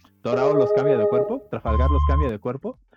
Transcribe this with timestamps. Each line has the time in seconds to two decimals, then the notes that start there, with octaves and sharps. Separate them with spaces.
0.33 G#4 D#5
1.67 D2 C6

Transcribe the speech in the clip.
Dorao los cambia de cuerpo, Trafalgar los cambia de cuerpo,